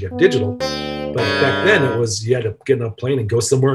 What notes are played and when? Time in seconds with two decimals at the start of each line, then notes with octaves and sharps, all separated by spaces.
0.12 B3
0.60 D2 C4
1.18 G2 C#3 A3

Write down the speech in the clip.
you have digital. But back then it was you had to get on a plane and go somewhere